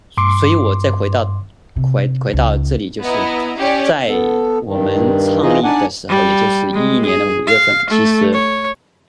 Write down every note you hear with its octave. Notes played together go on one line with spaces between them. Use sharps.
G2 C6 D6
C3
C#2
B3 E4 D#5 A#5
C#4 G4 D5
B3 A4
G2 D#3
E3 C4 D#4 F4 G#4 D#5
D4 D#4 D5 F#5 G#5 A5
G3
G#3
G#4
F5
A3
C#5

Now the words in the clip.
所以我再回到回回到这里，就是在我们创立的时候，也就是一一年的五月份，其实